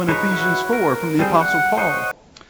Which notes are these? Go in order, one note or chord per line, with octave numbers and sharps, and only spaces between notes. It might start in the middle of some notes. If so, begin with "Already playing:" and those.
F3 G#3 D#4 B4 C#5
E4 F#4 B4 C#5
A#4
G3 C4 G#4
F#5
C5 C#5 D#5 F#5 C#6